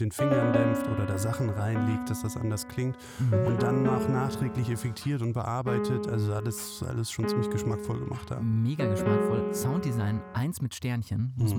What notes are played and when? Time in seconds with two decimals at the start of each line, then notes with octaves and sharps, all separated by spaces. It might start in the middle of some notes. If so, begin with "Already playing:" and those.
0.19 D4
0.31 C#4
0.42 B3
0.54 C#4
1.75 B3
3.32 F#3
3.49 F#3
3.58 G#3
3.85 A3
5.67 G#3
7.23 G#3
8.79 F#3
8.99 F#3
9.06 G#3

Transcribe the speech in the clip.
den Fingern dämpft oder da Sachen reinlegt, dass das anders klingt. Mhm. Und dann noch nachträglich effektiert und bearbeitet. Also alles, alles schon ziemlich geschmackvoll gemacht da. Mega geschmackvoll. Sounddesign eins mit Sternchen, muss Mhm.